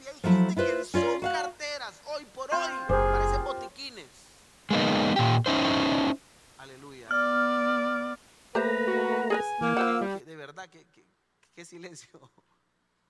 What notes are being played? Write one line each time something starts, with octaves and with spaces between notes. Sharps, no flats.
F3 F#3 A3 E4
E4 F4 B4 C5
C#4 F4 C#5 D5
F#4 F5 F#5
C4 F4 C5
F#1 G4 G#4 A#4 C5
G#3 A#3 B3 D#4
A#2 G4
C#4 D#4 E4 C5
B3 D5 F6
A3 A#3 G4 B4 C5 E5 A#5
F#4
G#4 A#4 B4 G#5
E3 A#3
F4 B4 C5 F#5 E6
G3